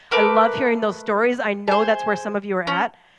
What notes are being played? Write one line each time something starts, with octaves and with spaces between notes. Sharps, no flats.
A3 A#4 B4 D6
G#4 C5
C#4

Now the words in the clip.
I love hearing those stories. I know that's where some of you are at.